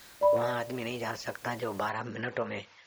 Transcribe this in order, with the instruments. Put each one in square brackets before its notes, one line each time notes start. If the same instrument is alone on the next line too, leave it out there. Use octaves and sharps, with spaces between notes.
[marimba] D5 B5